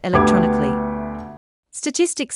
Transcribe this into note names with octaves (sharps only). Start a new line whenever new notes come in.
D2 A3 B3 G4 D6 G#6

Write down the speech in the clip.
electronically. Statistics